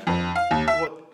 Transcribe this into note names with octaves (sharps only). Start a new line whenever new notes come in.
F2
F5
D#2
E5